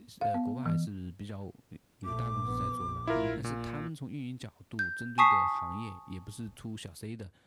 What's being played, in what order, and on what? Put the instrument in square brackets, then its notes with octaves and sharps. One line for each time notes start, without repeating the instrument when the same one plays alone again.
[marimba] F5
B3
E3
[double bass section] A#1 A#2 A3 [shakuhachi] D6
[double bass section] A#1 B3
A#1
[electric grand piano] E4 F4 A#4
A#2
[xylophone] G6
G#5 A5 C#6 D#6 B6 C7